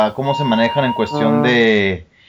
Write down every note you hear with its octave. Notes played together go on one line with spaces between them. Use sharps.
A#5
D3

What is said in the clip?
cómo se manejan en cuestión de...